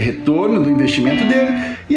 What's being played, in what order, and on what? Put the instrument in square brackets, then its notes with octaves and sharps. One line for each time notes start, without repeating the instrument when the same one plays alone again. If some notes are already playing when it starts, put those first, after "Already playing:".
[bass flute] D4
[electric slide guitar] B3 E5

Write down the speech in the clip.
retorno do investimento dele, e